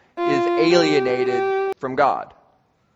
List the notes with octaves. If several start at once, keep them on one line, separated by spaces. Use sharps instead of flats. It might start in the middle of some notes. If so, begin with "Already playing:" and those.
F4
G4
G4